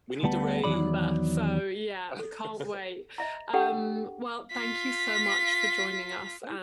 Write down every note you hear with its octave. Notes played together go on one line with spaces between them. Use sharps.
D2 G3 B3 A5
E2 D#3 F#3 D5 B5
A4
D#5 E5 A#5
D4 G4 A4 F#5 G5
F4 B6